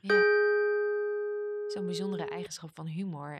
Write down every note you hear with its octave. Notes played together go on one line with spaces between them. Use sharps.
G#4 G6 D7